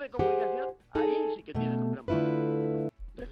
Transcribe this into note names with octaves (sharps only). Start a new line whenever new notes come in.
G4 G#4 C5 F#5
D#4 G#4 A4
B2 A3
D3 A3 E4 F4 B4